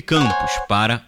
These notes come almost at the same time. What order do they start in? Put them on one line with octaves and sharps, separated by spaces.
F#5 C#5 G#5 C5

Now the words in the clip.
Campos para